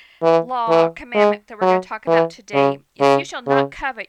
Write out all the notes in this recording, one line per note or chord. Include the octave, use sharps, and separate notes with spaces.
E3
E3
G#3
F#3
E3
C#3
C#3
C#3